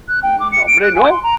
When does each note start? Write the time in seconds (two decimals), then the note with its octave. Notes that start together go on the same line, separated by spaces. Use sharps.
0.09 F#6
0.23 G5
0.40 D6
0.52 C#7
0.68 D7
0.83 F#6
0.96 G#5
1.11 C6
1.24 A#5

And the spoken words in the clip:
No, hombre, no.